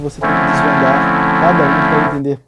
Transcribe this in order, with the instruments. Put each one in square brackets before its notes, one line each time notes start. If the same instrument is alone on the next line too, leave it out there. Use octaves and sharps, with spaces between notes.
[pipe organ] D3 F3 A3 C4 C#4 E4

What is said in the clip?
você tem que desvendar cada um para entender